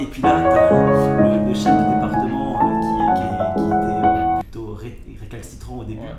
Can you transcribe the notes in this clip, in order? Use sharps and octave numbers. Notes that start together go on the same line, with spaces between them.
E2 F#5
C#5
D#5
C#3 G#3
C#5
G#2 D#5
D#3 A3 F#5
A2 G#5
G#5
E3 A3 A5
G#5
F#2 F#5
F#5
E5
E3 G#3
F#5
E2 F#5